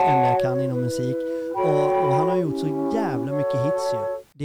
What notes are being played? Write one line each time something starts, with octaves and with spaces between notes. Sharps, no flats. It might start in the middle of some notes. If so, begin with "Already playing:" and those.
Already playing: F#4 C#5 F#5 A5
E4 B4
F#4 A4 C#5 G5 B5
C#4 E4 G4
F#4 A4 C#5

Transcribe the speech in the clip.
enda jag kan inom musik. Och, och han har gjort så jävla mycket hits ju. Det